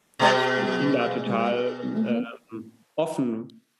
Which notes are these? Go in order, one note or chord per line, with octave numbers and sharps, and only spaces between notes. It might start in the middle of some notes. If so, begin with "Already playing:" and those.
B2 G#4 D5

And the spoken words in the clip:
Ja, spannend. Ich bin da total mhm. äh, offen,